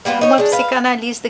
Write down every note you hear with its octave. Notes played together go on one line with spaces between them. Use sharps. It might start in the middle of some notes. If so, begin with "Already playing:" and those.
G3 A#3 B3 F4
D#4 C#5
G#3 D4
B4 F5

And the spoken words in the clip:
uma psicanalista